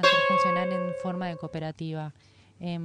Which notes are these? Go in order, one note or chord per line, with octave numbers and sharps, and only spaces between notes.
C5 C#5